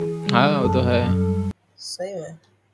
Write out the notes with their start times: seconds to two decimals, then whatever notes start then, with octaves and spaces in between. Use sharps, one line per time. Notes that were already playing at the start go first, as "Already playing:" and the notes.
Already playing: E3 G#4
0.26 G3
0.64 F#2 A4
1.03 F#2